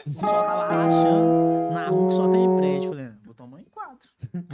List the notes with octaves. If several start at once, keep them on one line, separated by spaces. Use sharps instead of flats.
G#4 D#5
E3 G#4 F5 G5
F#3